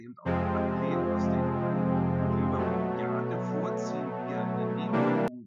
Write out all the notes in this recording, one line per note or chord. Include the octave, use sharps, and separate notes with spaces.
F2 C3 F3 G#3 C4
B2 F#3 A3
C3 E3 G3 A#3 D4